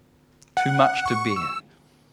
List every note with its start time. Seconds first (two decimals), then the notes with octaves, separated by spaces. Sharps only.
0.57 F#5
1.06 C#6
1.36 E6